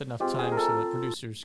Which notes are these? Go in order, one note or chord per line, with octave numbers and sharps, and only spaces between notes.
G#3 C4 F4 G4
G#4
A#4
A4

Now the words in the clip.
enough time so that producers